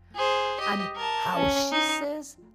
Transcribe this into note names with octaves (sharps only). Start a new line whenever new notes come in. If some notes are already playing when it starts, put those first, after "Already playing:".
G#4 C5
G4 D#5
A#4 A5
C#4
D#4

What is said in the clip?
And how she says